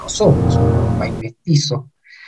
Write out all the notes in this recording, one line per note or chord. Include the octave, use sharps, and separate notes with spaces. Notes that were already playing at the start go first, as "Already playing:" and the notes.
F1 D#2 A#2